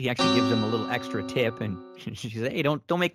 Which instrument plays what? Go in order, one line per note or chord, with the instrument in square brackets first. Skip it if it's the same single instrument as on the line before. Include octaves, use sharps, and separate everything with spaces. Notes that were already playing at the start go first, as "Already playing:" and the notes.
[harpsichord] F#3 G4 G5 [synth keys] C4 D6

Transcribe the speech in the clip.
He actually gives him a little extra tip, and she says, "Hey, don't don't make